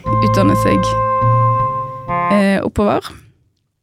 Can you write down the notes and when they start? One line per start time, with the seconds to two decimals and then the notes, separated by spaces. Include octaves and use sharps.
0.06 A1 A3 C5
1.21 A#2 C4
1.59 C#3
2.08 C#3 F3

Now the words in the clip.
utdanne seg eh, oppover.